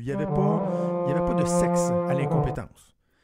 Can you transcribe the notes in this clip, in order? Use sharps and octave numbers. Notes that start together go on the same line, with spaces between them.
G3
D3
E3
G3
F3
D3
E3
D3